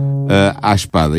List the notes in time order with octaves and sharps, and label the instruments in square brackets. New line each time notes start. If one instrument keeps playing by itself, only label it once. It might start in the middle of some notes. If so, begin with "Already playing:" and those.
Already playing: [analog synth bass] C#3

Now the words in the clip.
uh, à espada.